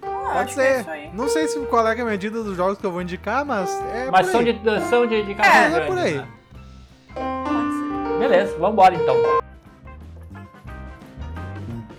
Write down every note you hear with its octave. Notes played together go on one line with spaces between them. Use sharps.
G4
A#4
G4
F4
C4
D4
G4
A#4
A#4
A#4
A#4
C5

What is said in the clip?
Ah, Pode é ser. aí. Não sei se qual é é a medida dos jogos que eu vou indicar, mas é mas por são de, são de, de É, é grandes, por aí. né? Pode ser. Beleza, vambora então.